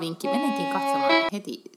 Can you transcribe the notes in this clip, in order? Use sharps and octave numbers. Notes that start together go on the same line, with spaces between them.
C#4
E4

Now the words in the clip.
vinkki. Menenkin katsomaan heti